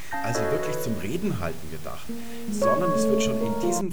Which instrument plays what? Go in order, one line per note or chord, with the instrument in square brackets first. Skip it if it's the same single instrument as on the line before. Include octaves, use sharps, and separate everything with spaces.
[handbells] C#4 F5 A5 G6 A#6
E4 F#4 A4 C#5 D#5
B4
[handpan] A#3
G#3
C#5
A3
A#4
F4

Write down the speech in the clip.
also wirklich zum Reden halten gedacht, sondern es wird schon in diesen